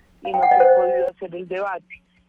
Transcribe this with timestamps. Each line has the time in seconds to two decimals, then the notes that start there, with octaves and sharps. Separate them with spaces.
0.25 F5
0.34 G5
0.43 F#5
0.51 D#5
0.60 C5